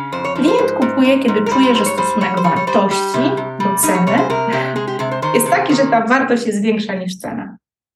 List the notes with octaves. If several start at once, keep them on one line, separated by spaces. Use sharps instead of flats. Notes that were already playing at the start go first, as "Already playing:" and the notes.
Already playing: C#3
F2 C5
C#5
F3 C5
C5
G#2
G#2
G#2
G#2
A#4
G3 C5
C5
G#2 C5
C#5
G3 C5
G3 C#5
C5
G3 C#5
C#5
G3 C5
G3 G4
C3 G4
C3
G3
G3 D#4
C#5
C3 C#5
C5
C3 A#4
C3 G4
G#3 G#4
G4
C3 G#4
C5
D#3 C5
C3
D#3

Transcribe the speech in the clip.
Klient kupuje, kiedy czuje, że stosunek wartości do ceny jest taki, że ta wartość jest większa niż cena.